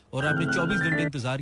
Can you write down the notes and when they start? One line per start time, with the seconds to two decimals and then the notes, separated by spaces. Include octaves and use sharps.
0.20 G6
0.25 C#3 E3 A3 C4 F#6
0.37 F6
0.48 F#6
0.59 F6
0.70 G6
0.81 A6
0.91 A3 D4 B6